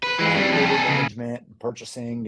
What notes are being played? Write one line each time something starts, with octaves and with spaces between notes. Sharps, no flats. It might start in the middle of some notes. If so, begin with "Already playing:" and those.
B4
E3 G#3
F2 G3
F2 G3
G#4 A4
C#3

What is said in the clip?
um, order management and purchasing.